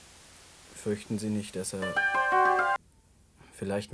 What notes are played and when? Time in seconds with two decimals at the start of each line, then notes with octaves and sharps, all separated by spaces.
1.82 D5
1.96 G5
2.14 C5
2.32 F#4
2.45 G4
2.59 F5